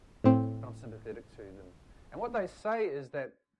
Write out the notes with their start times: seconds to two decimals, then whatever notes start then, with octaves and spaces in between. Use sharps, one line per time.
0.24 A2 C4